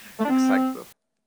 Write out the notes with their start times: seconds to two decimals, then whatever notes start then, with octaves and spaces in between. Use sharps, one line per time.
0.19 A3
0.24 D4
0.30 C4